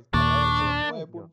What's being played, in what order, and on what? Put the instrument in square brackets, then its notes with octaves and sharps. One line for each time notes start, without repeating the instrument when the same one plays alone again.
[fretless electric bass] D#2 A#2 [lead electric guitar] D4 [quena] C#6